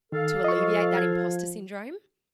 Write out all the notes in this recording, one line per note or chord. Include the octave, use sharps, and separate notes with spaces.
D#3 A4 F5
F3 D#5 C#6
G#6